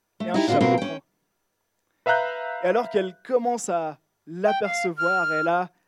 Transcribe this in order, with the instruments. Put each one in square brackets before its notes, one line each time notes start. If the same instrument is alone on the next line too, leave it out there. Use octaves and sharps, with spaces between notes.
[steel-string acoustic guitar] A3
D#4 E4 G4
D3 C4 D4 D#4 F4 F#4
B2 A#3 C4 F4 F#4 A#4
C#4 G5
[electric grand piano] B4 E5 F5 A#5 F#6 G6
[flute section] G5
F5
F6